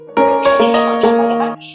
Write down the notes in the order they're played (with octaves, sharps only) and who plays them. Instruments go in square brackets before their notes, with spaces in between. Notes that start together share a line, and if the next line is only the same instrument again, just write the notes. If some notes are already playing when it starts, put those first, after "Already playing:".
[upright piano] C#4 [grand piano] A#4
[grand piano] C#5
[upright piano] A#3
[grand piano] D#5
[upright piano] A#3